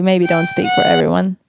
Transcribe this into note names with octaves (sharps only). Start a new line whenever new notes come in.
G5
F#5